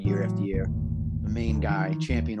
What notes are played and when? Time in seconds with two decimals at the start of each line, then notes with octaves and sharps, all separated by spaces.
0.05 A2 E3 F#3
0.53 G1 D#2 A2
1.47 D2 D3
1.69 D#3 E3
2.10 D#2 A#3